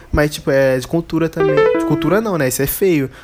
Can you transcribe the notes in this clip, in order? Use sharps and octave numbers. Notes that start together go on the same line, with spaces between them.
G4
C5
A4
B4
E4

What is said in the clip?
Mas, tipo, é de cultura também. De cultura não, né? Isso é feio.